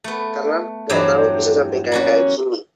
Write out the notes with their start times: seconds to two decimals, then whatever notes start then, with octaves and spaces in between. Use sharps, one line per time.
0.04 A3 B3
0.89 E2 G2 F#3 G4 C5
1.92 A#3 C#4 F#4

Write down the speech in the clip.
karena nggak tahu bisa sampai kayak gini.